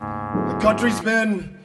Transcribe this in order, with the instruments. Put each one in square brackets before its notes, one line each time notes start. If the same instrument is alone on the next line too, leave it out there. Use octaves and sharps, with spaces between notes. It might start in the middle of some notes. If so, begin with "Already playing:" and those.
Already playing: [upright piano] D#2 C#3 A3 [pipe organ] G#2
[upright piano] D3 F#3 B3 E4 G#4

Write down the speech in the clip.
the country's been